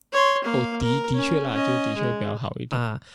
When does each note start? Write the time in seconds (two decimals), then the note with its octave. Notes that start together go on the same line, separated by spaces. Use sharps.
0.12 C#5 C6
0.44 A#3 F5
0.82 A#4
1.15 C#4
1.53 C#4 D#5
1.96 G#3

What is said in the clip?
哦，的的确啦，就是的确会比较好一点啊。